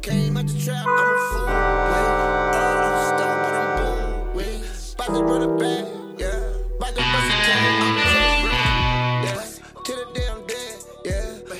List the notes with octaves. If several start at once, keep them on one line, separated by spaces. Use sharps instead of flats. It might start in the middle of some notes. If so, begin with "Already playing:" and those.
D3 G3
B4 C6 D#6
G#2 D3 G4 F#5
E3 G3 E4 G4 G#4 A#4
B2
G#3
A2
D4
B2